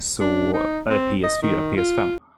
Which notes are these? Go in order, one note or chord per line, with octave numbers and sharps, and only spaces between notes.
D4
D#4
C4
D#5
D#3
F4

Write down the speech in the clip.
Så, eller PS4, PS5.